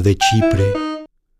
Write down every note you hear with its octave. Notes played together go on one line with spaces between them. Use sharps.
G5
E4
B4
D#4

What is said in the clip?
de Chipre.